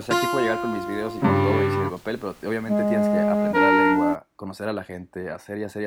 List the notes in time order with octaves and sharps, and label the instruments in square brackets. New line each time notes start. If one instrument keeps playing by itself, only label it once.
[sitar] F4
[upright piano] G2 C#3 [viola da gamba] G3
[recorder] G#3
[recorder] D4 [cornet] A#4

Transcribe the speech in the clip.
O sea, aquí puedo llegar con mis videos y con todo y sin el papel, pero obviamente tienes que aprender la lengua, conocer a la gente, hacer y hacer y